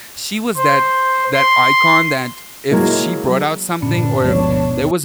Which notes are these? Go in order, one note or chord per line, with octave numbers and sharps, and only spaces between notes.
C5
C6
F#3 G#3 A#3 E4
G2 A#2 D3 C#4 D4
D1 B2 F3 G#3 C#5